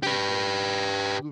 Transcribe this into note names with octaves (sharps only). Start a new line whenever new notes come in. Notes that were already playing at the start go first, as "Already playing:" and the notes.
G4 B4